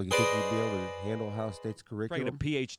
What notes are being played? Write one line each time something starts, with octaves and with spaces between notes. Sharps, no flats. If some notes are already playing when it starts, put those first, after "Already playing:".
G#4 B4 C5 D5 D#5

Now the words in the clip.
You think he'd be able to handle Ohio State's curriculum? Probably get a?